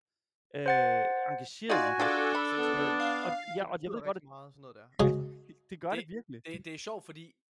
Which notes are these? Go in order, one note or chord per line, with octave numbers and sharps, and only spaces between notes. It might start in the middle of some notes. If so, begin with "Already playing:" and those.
C5 F#5 A6
D#4 F4 F#4 D5 G#5
D4 F4 G#4 A4 D5
B5
B3
F5
C#3 G#3 F#4 G#4